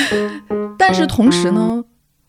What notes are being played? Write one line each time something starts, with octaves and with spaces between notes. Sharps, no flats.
G#3
G#3
F#3
F3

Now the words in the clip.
但是同时呢，